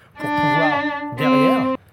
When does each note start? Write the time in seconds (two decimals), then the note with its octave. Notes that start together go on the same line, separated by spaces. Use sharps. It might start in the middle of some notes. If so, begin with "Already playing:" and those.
0.20 D4
1.19 C4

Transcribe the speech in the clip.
pour pouvoir derrière